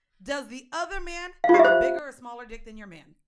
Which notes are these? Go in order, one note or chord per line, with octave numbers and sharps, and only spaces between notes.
F5
F4
G4
E5
C5